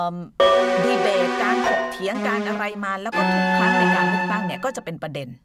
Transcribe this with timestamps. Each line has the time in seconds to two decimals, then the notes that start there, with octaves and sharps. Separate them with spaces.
0.40 B3 F#4 G4 C#5 E5 D6
1.64 E5 F5 C6
2.14 G#3
3.13 F#3 A5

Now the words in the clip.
ดีเบตการถกเถียงการอะไรมาแล้วก็ทุกครั้งในการเลือกตั้งเนี่ยก็จะเป็นประเด็น